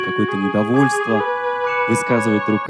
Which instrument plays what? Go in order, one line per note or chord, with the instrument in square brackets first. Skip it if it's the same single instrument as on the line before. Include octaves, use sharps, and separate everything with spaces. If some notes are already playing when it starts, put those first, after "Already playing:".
Already playing: [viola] F#4 [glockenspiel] C#6 G#6 D7 F#7
[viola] G#4
[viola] G#4 [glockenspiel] G#5 D6 G#6
[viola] B4
[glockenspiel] B5 D6 F#6 C#7 E7
[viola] C#5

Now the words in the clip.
какое-то недовольство высказывать друг